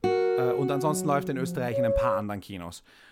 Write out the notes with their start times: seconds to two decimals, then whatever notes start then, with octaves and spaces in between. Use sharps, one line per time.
0.04 F#4 A#4
0.85 F#3
1.34 F3
1.71 C#5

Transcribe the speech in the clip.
Äh, und ansonsten läuft er in Österreich in ein paar anderen Kinos.